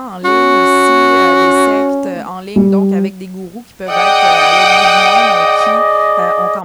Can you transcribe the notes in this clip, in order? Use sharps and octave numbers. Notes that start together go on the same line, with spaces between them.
C#4 F#4
G3
G#4 D5 D#5 F#5 G5 D#6